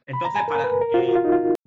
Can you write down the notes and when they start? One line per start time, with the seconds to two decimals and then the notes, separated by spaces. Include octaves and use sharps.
0.13 B5
0.25 A#5
0.36 G#5
0.48 A#4
0.64 B4
0.81 A#4
0.94 F4
0.99 F#4
1.16 F4
1.24 D#4
1.32 F4